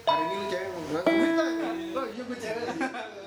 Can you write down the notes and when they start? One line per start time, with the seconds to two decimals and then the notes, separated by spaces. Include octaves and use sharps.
0.07 E5 B5
1.06 E4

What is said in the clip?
Hari ini lu cewek, nggak sweet lah. Ya. Oh iya gue cewek.